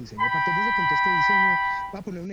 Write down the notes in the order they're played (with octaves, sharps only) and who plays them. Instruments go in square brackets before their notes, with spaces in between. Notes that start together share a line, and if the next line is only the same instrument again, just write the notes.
[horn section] G5 B5